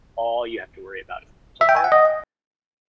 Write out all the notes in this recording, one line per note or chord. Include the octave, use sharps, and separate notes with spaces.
E5
G5
G#5
F#5
D#5